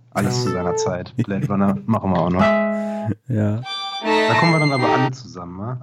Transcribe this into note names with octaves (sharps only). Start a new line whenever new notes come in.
B2
A4
G#3 E5 B6
G5 D6
A3 D#4 A5 A#6 B6
C7
D#4 G4 A4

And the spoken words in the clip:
Alles zu seiner Zeit. Blade Runner machen wir auch noch. Ja. Da kommen wir dann aber alle zusammen, ne?